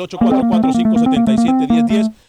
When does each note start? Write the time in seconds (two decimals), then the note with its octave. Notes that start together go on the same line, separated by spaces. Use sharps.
0.21 A#3
0.31 C4
0.42 A#3
0.53 A3
0.63 C4
0.74 A#3
0.85 A3
0.96 A#3
1.06 C4
1.16 A#3
1.27 A3
1.38 A#3
1.48 C4
1.70 A#3
1.90 A3